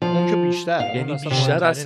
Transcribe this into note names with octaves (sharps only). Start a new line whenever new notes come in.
F3
F5
C3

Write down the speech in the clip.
اون که بیشتر یعنی بیشتر از.